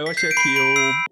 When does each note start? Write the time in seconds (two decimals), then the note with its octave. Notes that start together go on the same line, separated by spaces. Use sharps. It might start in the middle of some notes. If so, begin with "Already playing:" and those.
0.06 B6
0.17 G6 C7
0.31 D7
0.37 B5 C7
0.56 B5 D7
0.76 E6 C7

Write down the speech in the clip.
eu achei aqui, o,